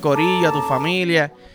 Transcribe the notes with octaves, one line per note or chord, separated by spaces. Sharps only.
A4 A5 A#5 D6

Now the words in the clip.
corillo, a tu familia,